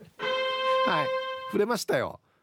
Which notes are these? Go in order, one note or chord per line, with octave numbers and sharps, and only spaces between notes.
C5